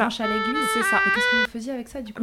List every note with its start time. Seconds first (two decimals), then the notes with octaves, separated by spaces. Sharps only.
0.23 A4
0.54 A4
0.81 F#4
0.85 G4
1.16 B4